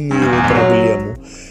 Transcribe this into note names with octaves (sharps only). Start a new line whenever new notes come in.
G2
E2
E2
G#2
F#3